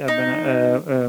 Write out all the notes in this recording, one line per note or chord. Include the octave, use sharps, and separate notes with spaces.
D#4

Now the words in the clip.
ebben ö, ö,